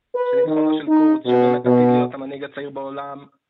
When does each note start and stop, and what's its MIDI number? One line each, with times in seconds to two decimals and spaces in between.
0.15 0.44 71
0.45 0.73 51
0.88 1.13 63
1.26 1.53 47
1.65 2.01 47